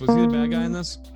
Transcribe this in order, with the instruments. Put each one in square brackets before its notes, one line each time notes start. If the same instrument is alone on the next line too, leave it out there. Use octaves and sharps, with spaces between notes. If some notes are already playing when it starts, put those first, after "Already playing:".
[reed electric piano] A#3